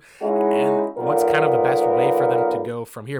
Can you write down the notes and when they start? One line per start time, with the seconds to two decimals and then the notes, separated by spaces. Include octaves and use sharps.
0.21 G#3 C#4 D#4 E4 F#4
0.96 B1 A#2 B3 A#4